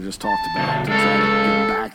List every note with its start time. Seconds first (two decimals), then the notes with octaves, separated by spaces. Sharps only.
0.24 A5
0.57 D2 B2
0.88 G#3 C#4 A4
1.21 A4